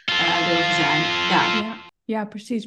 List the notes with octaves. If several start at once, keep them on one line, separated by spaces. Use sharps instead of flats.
F4 A4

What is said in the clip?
uh, durven zijn. Ja. Ja, ja, precies.